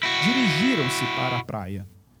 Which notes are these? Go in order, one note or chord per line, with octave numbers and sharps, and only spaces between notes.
E4 F#4